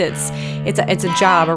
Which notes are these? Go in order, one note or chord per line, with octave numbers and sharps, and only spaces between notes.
D2
F3 C4 B5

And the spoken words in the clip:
it's it's a, it's a job or